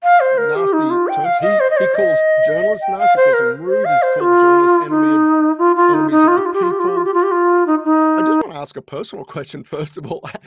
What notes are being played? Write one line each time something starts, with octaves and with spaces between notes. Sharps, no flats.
F5
C5
A#4
G4
D#4
F4
G5
F5
D#5
C5
D#5
C5
D#5
G5
F5
C5
A#4
C5
F5
C5
F4
D#4
F4
F4
D#4
D#4
F4
G4
F4
G4
F4
G4
F4
G4
F4
G4
F4
G4
F4
D#4
D#4